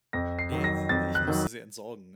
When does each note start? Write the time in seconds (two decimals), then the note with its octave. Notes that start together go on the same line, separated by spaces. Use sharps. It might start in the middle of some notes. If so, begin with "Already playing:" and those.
0.13 F2 A#6
0.39 C7
0.52 D#3 F#3
0.64 A#6
0.89 F2 A6
1.15 F#6
1.27 D#3 F#3